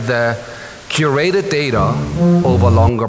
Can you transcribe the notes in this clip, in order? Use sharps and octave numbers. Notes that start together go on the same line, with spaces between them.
D2
F3
F#2